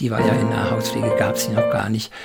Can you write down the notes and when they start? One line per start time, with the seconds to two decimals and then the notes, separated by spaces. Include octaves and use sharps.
0.18 A#2 A3 C4 A#4
0.64 C5
1.03 D5
1.11 C5
1.57 D5